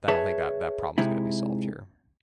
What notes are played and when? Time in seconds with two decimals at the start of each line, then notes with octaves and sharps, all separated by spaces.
0.08 G#4 B4 C#5 E5 A5
0.98 C3 G#3 D#4 E4